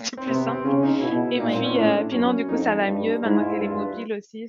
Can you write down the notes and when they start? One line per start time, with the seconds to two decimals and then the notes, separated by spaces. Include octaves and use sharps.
0.17 C4
0.27 C3 B3
0.46 C4
0.64 C#3 C#4
0.83 D#4
1.01 B2 E4
1.38 A#2 D#4
1.52 C4
1.64 C#4
1.75 A2 D4
2.12 F#2 C#4
2.49 F2 D#4
2.86 G2
3.23 G#2 E4
3.35 F4
3.41 E4
3.59 G2 F4
3.79 B4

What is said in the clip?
c'est plus simple. Et Ouais. puis, euh, puis non, du coup, ça va mieux maintenant qu'elle est mobile aussi.